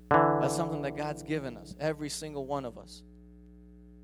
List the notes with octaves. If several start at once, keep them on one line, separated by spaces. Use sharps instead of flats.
D3 E3